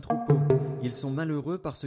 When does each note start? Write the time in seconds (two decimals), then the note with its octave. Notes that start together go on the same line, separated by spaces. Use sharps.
0.10 A#3
0.30 D3
0.50 C3